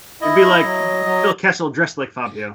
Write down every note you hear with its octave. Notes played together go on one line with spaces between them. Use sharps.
E4 D#5
F#3
F#3